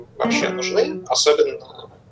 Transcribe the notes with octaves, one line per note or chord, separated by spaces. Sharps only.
A#3
D4
F#3